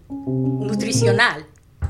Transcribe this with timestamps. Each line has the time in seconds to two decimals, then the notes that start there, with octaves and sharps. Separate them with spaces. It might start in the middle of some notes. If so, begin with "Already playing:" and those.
0.10 C#4
0.27 C3
0.44 C#4
0.60 G#3
0.77 C4
0.94 A#2
1.01 A#4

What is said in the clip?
nutricional.